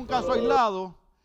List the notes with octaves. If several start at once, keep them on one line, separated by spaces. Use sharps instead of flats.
D3 F3 D5
C5
F2
A#4 D5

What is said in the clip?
un caso aislado,